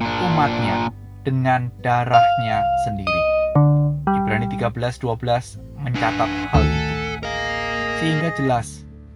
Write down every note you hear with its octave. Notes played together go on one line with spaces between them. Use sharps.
A#2 D4
F5
D#5
D3
G3
D4 B4 E5 F#5 G#5
D2 D#3 A3 A4
G#4 A#4 D#5 F5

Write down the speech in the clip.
umatnya dengan darahnya sendiri. Ibrani 13:12 mencatat hal itu. Sehingga jelas